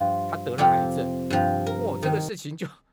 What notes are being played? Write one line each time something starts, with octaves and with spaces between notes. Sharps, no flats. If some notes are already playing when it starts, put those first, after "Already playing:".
Already playing: G2 F3 F4
F2 C3 F3 G4
G2 F3
A#4
D#3